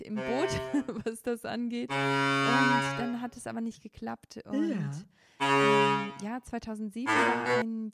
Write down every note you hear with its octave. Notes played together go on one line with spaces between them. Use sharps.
C3
C#3
C#3
A2
A#2
B2